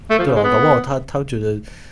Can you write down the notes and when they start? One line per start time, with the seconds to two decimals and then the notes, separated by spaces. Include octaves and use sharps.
0.10 A3
0.19 F3
0.27 C#3
0.36 G#3
0.44 B3